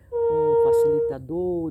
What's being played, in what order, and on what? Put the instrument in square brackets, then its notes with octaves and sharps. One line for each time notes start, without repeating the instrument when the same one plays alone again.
[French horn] A#4